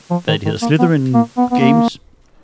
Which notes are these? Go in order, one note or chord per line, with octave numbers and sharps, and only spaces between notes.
F3
D#3
D#3
A#3
B3
A#3
B3
B3
A#3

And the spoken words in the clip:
hvad det hedder, Slytherin Games.